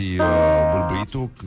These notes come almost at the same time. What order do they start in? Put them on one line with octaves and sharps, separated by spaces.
D#4 C4 A#3